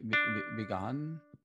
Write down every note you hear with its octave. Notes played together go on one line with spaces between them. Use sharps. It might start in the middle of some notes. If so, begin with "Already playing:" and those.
D4